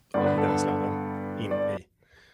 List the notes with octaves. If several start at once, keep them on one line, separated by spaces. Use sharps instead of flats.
G2 D3 B3 D5
B4
A4
B4
D5